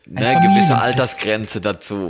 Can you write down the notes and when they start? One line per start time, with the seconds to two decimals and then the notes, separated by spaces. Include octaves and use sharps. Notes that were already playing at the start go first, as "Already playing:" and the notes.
0.22 G5